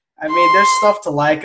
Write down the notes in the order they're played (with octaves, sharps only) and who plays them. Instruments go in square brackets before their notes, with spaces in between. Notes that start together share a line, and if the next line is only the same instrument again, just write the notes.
[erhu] C6